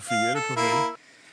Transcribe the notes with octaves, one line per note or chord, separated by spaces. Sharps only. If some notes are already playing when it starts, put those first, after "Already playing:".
F5
A4
A#3 E4